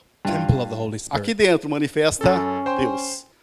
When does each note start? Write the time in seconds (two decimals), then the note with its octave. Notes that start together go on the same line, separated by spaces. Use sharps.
0.25 G2 F4
2.21 F#2 C#4 A4
2.66 C5 G5 C6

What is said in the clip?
temple of the Holy Spirit. Aqui dentro manifesta Deus.